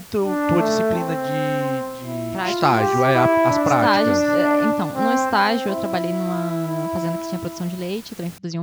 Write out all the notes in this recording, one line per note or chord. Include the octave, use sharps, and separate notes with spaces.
D4
A3
C4
E4
F4
G4
E4
D4
C4
C4
E4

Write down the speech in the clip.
teu, tua disciplina de, de Práticas. estágio? É, as práticas. Estágios, é, então, no estágio eu trabalhei numa fazenda que tinha produção de leite, também produziam